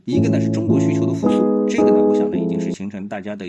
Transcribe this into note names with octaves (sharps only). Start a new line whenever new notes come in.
A2 E3 A3 C#4 F4
A2 E3 A3 C#4 F4
G#3 B3 D#4 G#4
G#3 B3 D#4 G#4
F3 G#3 C4 E4 A4